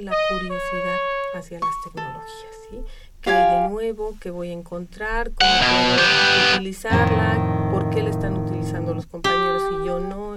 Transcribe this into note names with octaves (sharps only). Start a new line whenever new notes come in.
D#5
C#5
C#6
A4
F4 G4 F5 G#5
D2 F#5
B2
B3 G4
F2 A2 D3 D#3
G4